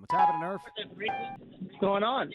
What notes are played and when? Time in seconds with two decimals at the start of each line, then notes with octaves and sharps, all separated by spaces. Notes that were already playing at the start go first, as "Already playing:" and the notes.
0.10 B5
0.19 G#5
1.08 G5